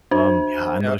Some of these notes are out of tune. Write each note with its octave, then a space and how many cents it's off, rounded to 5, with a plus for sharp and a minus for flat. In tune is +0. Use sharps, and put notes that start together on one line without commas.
D4 +30 C5 +0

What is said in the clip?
Ähm, ja, andere ja.